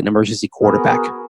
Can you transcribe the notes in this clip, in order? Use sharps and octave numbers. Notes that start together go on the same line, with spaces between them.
B3 F#4 G#4 A#4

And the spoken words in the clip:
an emergency quarterback.